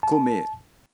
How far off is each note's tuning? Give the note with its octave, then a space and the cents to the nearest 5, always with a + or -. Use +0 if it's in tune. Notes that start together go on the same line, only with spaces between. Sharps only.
A5 -25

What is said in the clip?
comer.